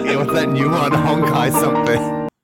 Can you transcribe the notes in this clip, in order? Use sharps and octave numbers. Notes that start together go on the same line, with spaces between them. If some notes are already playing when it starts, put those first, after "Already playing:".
Already playing: C3 G3 A#3 D#4 D#6
C3 G3 A#3 D#4 D#6
D6
D#3 A#3 D4 C6
C6
D#3 A#3 D4 D6
A#5
A5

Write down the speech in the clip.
what's that new one? Honkai something.